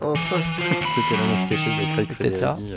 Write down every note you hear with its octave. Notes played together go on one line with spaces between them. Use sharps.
E3
F4 C5
D#2 B5
F#2
D#3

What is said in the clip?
enfin, C'était l'annonce cachée de Craig Peut-être ça.